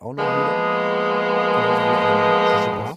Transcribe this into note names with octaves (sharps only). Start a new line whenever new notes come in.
F3 G#3 A#3 B3